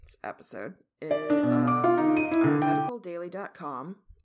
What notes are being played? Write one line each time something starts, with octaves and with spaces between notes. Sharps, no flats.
D5
D4
B2
D6
F4
D#4
D#7
E4
D3
G5